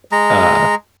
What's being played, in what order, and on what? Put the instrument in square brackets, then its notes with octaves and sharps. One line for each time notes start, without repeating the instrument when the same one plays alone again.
[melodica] G#3 A#5